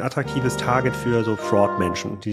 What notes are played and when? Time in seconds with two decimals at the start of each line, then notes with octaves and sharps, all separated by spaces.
0.24 D2 B2 F3 G3 B3 A#4
1.39 G2 F4 D#5